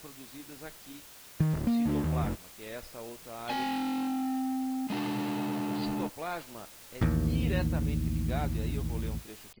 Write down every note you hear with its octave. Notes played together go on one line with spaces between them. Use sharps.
D#3
D1
A#3
D2
D#2
F1
C4 G#5
G#3 A3 D4 F#4
A1 D#2